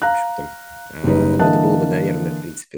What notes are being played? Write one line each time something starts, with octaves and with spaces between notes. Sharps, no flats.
F5 A#5 F#6
F#1 G3 D#4 B4
D3 E3 A#3 D#5 A5 F#6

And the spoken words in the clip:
в общем-то. А, но это было бы, наверное, в принципе,